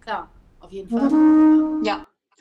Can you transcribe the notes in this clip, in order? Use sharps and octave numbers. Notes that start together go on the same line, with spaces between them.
A#3
C#4
D#4